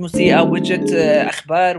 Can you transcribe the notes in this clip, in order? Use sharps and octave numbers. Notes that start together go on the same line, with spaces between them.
D#3 A3 D4 D#4 C5
G3 C4 E4 F#4
D4 G#4
A#3